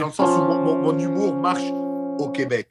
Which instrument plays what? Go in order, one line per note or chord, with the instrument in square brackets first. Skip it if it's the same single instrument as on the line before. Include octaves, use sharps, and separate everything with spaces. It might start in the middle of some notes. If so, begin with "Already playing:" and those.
[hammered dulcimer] F3 C#4